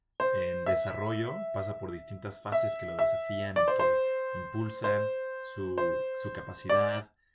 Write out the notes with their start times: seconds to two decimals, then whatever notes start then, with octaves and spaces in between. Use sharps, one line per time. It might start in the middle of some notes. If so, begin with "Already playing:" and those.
0.20 C5
0.66 E5
2.52 E5
2.99 E5
3.56 D5
3.68 C5
3.79 C5
4.84 C5
5.78 C5
6.69 D5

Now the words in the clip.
en desarrollo pasa por distintas fases que lo desafían y que impulsan su, su capacidad.